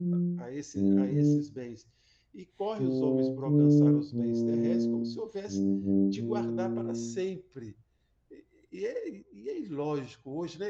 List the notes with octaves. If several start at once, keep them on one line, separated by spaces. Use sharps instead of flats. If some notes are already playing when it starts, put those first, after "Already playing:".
Already playing: F3
G2
D3
C3
D3
A#2
G2
G2
A#2